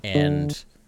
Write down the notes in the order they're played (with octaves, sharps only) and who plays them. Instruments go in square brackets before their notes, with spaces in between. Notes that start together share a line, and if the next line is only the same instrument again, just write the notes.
[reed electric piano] D3